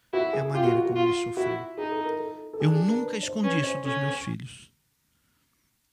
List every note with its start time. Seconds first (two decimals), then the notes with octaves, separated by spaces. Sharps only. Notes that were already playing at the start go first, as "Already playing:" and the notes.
0.13 E4 F#4
0.33 G#4
0.54 F4 G4
0.65 F#4
0.75 F#4
0.86 F#4
0.95 F4
1.37 E4 F#4
1.77 D#4 G#4
1.92 A4
2.05 A#4
2.20 A4
2.53 A4
2.60 D4 G#4
2.75 G#4
2.88 A#4
3.02 B4
3.23 C5
3.43 C#4 B4
3.64 C5
3.84 C#4 A4